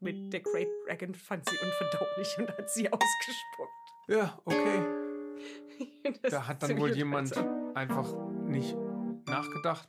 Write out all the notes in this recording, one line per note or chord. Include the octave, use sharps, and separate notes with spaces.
G3
G#4
D5
A#5
D4 G#4 C#5
B3 D4 D#4
E3 G3 A#3
D3 D6 D7